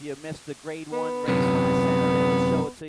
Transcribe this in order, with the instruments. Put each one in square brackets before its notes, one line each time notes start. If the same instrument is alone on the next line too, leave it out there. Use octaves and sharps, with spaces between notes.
[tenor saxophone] B3
[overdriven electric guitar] F#2 C3 [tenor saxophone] B3